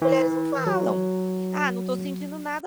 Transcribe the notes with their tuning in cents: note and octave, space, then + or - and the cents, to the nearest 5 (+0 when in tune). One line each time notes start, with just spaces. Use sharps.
E3 -30
F#3 +5